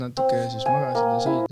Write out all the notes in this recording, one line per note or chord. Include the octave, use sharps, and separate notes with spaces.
C4
G#5
A#3
E4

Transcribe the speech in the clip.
natuke ja siis magasid ja sõid